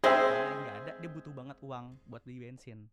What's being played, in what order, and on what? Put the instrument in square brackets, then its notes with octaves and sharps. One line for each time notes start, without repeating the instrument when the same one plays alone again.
[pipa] G#3 C4 C5 [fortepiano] G#4 E5